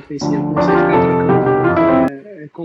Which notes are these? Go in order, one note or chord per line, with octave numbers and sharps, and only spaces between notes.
D2 D3 F3
E2 D3 F3 D4
G4
F4
F2 C3 F3 A4
C2 B2 G4
G4
F2 E3 F4
E4
C4